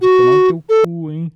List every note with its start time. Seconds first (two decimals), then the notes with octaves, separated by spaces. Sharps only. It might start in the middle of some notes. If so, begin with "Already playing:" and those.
0.01 F#4
0.69 A4